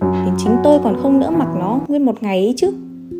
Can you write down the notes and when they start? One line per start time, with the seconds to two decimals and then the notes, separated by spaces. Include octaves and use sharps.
0.01 F#2 F#3
0.46 F#4
0.91 B3
1.34 E3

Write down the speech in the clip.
Đến chính tôi còn không nỡ mặc nó nguyên một ngày ấy chứ.